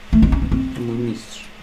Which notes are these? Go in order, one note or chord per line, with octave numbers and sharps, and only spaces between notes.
A3
C4
C#4
B3
C4